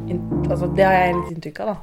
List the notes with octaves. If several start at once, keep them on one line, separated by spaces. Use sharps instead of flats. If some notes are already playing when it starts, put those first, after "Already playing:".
Already playing: A1 A2 E3 A3
D2 D3 F3
A#5
C6